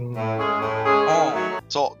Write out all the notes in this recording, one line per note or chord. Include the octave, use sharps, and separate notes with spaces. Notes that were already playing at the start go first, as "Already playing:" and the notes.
A2
G#3 C#4 G#4
A2
G#3 C#4 G#4
D#3
F#3 A3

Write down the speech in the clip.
うん。うん。そう。